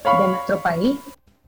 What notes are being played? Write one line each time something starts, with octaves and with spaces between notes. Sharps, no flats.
C#5 F5 B5 C#6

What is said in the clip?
de nuestro país,